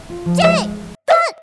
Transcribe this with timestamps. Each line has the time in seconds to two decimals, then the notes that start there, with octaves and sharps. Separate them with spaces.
0.10 F4
0.26 F3
0.41 G#3